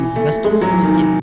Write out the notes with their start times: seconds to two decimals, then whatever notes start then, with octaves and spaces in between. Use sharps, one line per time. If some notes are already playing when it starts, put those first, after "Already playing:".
Already playing: E3
0.16 A3
0.28 A3
0.44 G#3
0.61 F#3
0.72 E3
0.83 D#3
0.95 E3